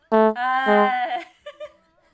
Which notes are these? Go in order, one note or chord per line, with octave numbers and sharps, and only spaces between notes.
A3
G#3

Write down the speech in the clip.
哎，